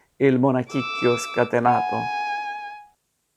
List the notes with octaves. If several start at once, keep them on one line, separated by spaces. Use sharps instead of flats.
D6 E6
F#5 G#5 B5